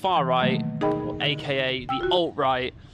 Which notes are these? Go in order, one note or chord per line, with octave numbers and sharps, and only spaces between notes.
E3
B2 D#3 F#3 A3 A#3
D#4 G#4 A#4 D#5 G5 B5
D3
G5 E6
F4 F#4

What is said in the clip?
far right, or AKA the alt right,